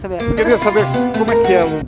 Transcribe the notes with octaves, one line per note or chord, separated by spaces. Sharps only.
A#3
D4
E4
F4
C3
B3
A3
A#4
F#4
D#3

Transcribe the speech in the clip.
saber. Queria saber como é que é o,